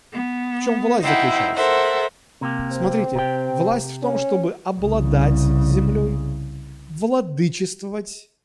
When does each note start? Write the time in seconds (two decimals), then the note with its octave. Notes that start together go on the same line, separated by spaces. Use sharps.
0.12 B3
1.02 D#4 E4 C5 E5 F#5 G5
1.54 A4 A#4 C5 E5 F#5
2.41 C3 A#3 G4
2.73 C4
3.15 C3 G4 G5
4.03 C#4
4.80 C2 C#3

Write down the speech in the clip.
В чем власть заключается? Смотрите, власть в том, чтобы обладать землей, владычествовать